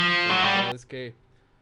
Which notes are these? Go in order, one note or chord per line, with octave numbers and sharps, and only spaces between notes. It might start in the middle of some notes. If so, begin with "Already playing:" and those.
Already playing: F3
F#3
G3